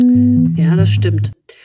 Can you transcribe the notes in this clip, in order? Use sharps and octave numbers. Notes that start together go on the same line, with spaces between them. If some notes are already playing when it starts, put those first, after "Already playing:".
Already playing: B3
G#2
E3
E3
G#2
G#2